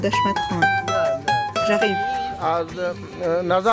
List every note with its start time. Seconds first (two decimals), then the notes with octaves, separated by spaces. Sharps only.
0.13 B5
0.36 G#5
0.62 G5
0.88 E5
1.28 G#5
1.56 E5
1.82 G5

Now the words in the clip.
d'Ashmatran. J'arrive.